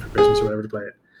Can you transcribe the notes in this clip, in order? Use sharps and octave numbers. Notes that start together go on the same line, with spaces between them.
G#4